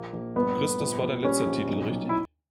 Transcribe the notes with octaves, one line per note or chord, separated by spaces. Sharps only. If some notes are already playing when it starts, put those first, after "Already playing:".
Already playing: A#1 A#3
A#1
G1 B3
G1
A#1
A#1
G3 C#4
A#1
B1
B1
E4